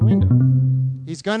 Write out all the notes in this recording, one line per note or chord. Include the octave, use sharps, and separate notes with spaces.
A2
G3
F#2
B2
C3